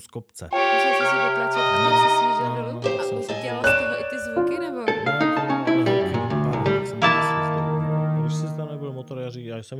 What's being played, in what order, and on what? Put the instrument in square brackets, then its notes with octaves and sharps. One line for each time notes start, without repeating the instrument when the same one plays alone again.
[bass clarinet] F4 [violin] G4 C#5 [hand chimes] G5
[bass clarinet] C3 [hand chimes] F6
[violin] D#5
[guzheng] D#4
[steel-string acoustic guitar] D2 G4 C5
A4 D#5 G#5
[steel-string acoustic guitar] C#5 D5 [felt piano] F#6 E7
[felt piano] F4
[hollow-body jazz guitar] A4
F5
D#4
A5
C#4
E4
G3
F#2
A#2
D2
C2
G3
[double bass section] D#3 [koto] A#3 E4 A5